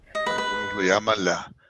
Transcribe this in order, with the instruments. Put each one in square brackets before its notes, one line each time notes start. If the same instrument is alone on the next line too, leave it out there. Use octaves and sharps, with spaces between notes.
[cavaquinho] D#5
B4
B4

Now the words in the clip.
Algunos lo llaman la,